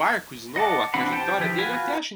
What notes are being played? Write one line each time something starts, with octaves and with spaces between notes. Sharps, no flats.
D#5 F#5 A5 D6
E3 C4 D4 F#5 B5
G4 C5 G5 A5
E3 F3 G4
F4 F#4 B4 G#5